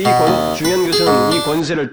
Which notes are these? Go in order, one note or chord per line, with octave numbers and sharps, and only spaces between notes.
B2
D#2
B4
G#4
G#2
D4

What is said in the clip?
이 권, 중요한 것은 이 권세를